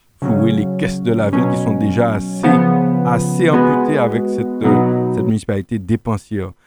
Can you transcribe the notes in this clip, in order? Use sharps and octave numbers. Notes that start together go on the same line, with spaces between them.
C#3 F#3 C#4
B2 F#3 C#4
C#3 F3 B3
G#3 B3 F#4
B2 F#3 B3 D#4